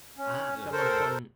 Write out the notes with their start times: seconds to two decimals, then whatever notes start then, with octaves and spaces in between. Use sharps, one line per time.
0.18 C#4
0.72 A4 A#4 C5